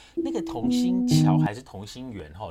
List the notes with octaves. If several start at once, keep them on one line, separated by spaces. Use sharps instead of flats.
E4
B3
D#3